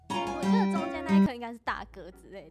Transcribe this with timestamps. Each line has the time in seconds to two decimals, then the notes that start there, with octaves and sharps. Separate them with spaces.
0.10 C#4 A#5
0.14 F4
0.27 G#5
0.43 G3 G5
0.75 C#4 F4
1.09 G3